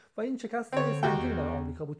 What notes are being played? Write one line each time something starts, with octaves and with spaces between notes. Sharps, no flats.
D3 C4 C#5
D#2 F#4 G5
E2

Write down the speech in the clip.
و این شکست سنگینی برای آمریکا بود.